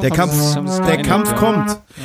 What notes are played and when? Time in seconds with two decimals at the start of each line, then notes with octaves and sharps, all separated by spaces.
0.14 D3
0.53 F#3
0.91 G#3